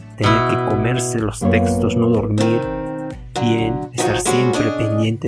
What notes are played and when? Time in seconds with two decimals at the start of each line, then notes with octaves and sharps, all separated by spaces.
0.23 B2 E4
1.41 F#2 A#3 B3 D4 F4 C#5
2.38 D#3 C4
3.36 D3 F#3
3.98 G#2 D#3 F3 F#3 D#4 F#4
4.25 G3 G#3 C4 C#4 F#4
4.53 C#4 D4 G#4 D#5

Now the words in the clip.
tener que comerse los textos, no dormir bien, estar siempre pendiente